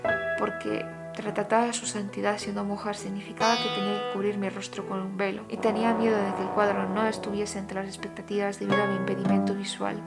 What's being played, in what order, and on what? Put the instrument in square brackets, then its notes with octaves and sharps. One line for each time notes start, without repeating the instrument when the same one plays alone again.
[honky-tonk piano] E5 G#6
[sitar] B3
[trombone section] G#1 G2 F#3
[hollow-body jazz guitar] C2 C#5
E2 G2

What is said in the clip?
porque retratar a su santidad siendo mujer significaba que tenía que cubrir mi rostro con un velo, y tenía miedo de que el cuadro no estuviese entre las expectativas debido a mi impedimento visual.